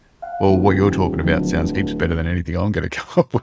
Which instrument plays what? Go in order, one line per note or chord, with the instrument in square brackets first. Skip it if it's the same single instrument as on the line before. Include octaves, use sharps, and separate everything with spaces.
[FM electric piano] F5 F#5
[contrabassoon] D#1 [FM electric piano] C3 F3
[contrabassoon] D1 [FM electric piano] D3 F3 F#3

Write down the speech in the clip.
well, what you're talking about sounds heaps better than anything I'm going to come up